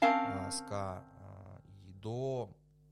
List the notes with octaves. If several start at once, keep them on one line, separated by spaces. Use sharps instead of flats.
C4 C#4 A#4 F5 A5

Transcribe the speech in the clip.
а, СКА а, и до